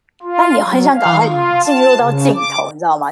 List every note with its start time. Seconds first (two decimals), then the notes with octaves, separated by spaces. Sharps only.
0.22 F4
0.65 F#3
0.96 F5
1.27 F4
1.64 A5
2.01 C#3
2.36 D6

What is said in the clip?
但你很想赶快进入到镜头，你知道吗？